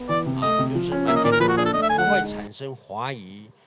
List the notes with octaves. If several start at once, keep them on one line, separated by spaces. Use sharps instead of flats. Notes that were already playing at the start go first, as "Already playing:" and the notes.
Already playing: B3
E3 D5
C3
A3 D#5
C3
F3
C#4
A#3 E5
D#5
A#2 D5
A#4
F3 B4
F#4
D4 G#4
A4
A3 D#5
E5
D3 G#5
F#5
G#3
D#4